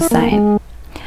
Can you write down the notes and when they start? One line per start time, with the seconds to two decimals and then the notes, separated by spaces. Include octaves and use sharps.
0.01 E4
0.11 A#3
0.22 A#3
0.32 G#3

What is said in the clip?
sein.